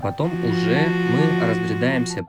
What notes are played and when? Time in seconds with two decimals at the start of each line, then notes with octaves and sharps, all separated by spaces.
0.24 F3 F#4